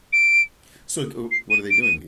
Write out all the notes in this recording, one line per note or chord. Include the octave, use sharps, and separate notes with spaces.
D7
C7
D#7
D7
D#7